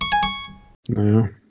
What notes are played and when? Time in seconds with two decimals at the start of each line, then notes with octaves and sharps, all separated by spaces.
0.01 C#6
0.12 G#5
0.23 C#6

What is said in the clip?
naja,